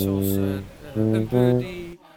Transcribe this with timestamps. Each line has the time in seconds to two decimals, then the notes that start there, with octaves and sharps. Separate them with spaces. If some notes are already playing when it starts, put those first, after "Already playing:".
Already playing: G2
0.96 A2
1.32 B2